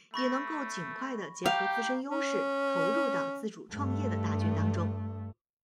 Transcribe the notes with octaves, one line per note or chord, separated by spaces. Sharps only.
A3 B5 C#6 A#6
G4 F5 G5 A#5
C#4
G2 A3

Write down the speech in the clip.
也能够尽快的结合自身优势，投入到自主创业的大军当中。